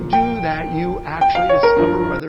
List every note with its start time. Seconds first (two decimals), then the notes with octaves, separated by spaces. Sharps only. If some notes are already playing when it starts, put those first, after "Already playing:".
Already playing: A#2 F3
0.13 G5
1.21 G5
1.35 F5
1.49 C#5
1.63 A#4
1.76 G2 F3